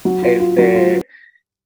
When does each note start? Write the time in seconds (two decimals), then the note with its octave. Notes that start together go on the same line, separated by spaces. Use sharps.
0.05 F#3
0.22 F4
0.40 F4
0.58 F#3
0.75 F4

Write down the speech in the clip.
Este,